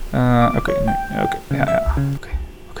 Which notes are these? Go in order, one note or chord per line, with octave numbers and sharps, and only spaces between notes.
D6
C#5
G5
C#3
E5
C#3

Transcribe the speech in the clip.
oké, nee, ja, oké, ja, ja.